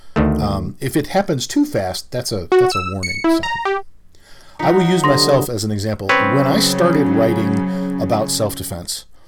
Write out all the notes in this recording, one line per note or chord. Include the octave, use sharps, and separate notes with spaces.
D2 D#3 A3
F#4
E6
C#7
E4
A#5
G4
F#3 D#4 F4 B6 C#7
D3 G4 C5 C6 D#6 A#6
C#3 F#3 C4 B4 C#5